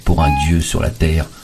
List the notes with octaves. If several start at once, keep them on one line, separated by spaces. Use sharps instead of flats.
G#5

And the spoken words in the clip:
pour un dieu sur la terre,